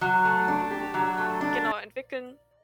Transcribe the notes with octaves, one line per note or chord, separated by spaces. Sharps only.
F#3
A3
D4
G4
F#3
A3
D4